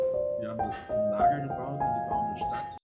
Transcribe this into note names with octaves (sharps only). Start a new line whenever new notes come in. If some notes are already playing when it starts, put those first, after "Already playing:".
Already playing: C5
D5
G5
D#5
F5
G5
G#5
G#5
G#5